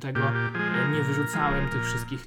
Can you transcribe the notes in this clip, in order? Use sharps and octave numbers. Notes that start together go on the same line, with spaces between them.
A#2 G4
G4
F3 G#3 G#4
A#4
A#2
F3 G#3
A#2